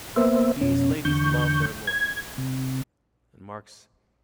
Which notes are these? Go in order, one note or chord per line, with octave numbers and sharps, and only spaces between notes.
A#3 B3 C5 E5
F2 B2 C#4
E2 D3 C#6 G6
G#6
C3